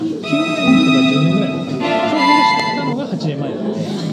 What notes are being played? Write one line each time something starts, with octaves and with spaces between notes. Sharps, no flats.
E5 D#6
C4
D4 F4 E5
A5 B5 C7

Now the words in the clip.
9年とか10年ぐらい前かな。商品化したのが8年前なので